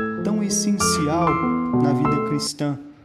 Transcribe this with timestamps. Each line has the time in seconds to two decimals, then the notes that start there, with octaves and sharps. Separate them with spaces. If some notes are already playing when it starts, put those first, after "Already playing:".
Already playing: A2 E6 G#6
0.18 F3
0.50 G#3
0.80 F2 D6 F6
1.12 E3
1.21 D6
1.27 C6 E6
1.43 B3
1.73 B2
2.05 A3 C6 E6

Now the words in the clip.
tão essencial na vida cristã,